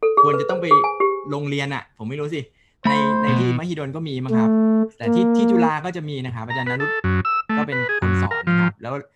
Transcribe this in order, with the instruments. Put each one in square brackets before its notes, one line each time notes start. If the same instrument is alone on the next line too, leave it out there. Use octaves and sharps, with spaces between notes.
[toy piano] A4
G#4
B4
C5
G#4
G#5
G4
[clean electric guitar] A3 B5 [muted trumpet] C5
[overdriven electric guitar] B2
[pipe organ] A3
A#3
[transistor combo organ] A#5
B4
A4
F#2
E6
A3
B4
G#4
F#2
A#4
F3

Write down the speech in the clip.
ควรจะต้องไปโรงเรียนอะ่ะ ผมไม่รู้สิในในที่มหิดลก็มีมั้งครับแต่ที่ที่จุฬาก็จะมีนะครับอาจารย์นรุตก็เป็นคนสอนนะครับ แล้ว